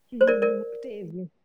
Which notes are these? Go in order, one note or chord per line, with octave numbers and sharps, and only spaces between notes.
C5
A#4 D5
A#4 D5